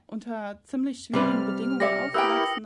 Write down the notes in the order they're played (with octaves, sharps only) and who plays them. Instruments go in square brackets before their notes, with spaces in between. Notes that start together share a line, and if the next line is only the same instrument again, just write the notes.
[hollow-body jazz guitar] C3 G3 B4 [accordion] F6
[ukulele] G4 D5 E5 [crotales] A#6 C#7
[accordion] E4 G4 A#4 [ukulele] B4 E5 G5 [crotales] D#6 E6